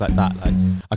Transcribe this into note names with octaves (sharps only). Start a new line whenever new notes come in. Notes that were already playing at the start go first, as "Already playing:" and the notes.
F#2
F#2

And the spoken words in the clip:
like that. Like, I